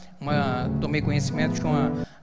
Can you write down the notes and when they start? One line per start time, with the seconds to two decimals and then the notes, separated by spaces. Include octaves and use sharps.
0.25 A1 F#2 C#3 F3 G3 G#3
0.57 D2 C#3 F#3
0.94 C#2 A2 C#3 F#3
1.30 A2 F3 G#3 A3 B3
1.62 D#2 D3 E3 B3